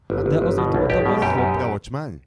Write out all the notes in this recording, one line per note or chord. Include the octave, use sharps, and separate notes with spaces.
G1
G1
G1
B2
B1
B1 G4
B2
F#2 G4
F#2